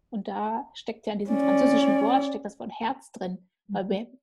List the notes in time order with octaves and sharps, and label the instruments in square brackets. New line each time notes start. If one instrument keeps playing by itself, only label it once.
[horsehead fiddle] C#4 D5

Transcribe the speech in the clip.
Und da steckt ja in diesem französischen Wort, steckt das Wort Herz drin, weil wir,